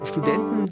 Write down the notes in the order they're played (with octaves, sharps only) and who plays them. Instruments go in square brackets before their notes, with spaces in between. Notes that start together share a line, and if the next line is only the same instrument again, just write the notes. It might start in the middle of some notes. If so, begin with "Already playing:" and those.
Already playing: [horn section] G2 D3 G3
A3